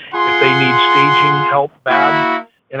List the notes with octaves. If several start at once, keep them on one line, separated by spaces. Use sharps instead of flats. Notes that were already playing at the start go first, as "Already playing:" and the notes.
F4 G#4 F#5 C6
A#3 E4 F#4